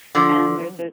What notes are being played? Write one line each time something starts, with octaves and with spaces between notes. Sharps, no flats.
D3 F3